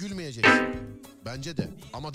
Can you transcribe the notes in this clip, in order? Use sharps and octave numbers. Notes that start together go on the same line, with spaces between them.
B3 C4 D#4 G4 A4